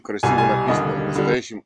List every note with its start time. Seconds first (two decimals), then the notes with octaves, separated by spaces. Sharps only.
0.23 C2 B2 G3 G#5
0.38 G#5
0.68 D#2 D3 G3 D#5
1.16 D3 G3